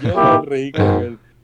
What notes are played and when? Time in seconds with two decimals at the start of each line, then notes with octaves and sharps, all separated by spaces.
0.14 D#3 A#3 E4 G4
0.75 G#2 D#3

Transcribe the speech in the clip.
yo me reí con él,